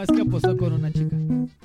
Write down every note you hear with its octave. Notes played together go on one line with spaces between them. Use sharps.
B3 D#4
B2
B2 F#4
B2
D#3
D#3
D#3
B3